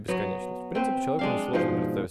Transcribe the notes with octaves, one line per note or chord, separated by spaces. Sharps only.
F#3 B3
C4 B4
G#3 D4 F5
G#2 B2 F3